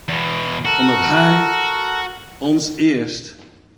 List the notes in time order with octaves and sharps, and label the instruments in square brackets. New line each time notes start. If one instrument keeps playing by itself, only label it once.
[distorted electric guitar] E2 B2
[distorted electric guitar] F#4 [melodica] A4 A#4 F#5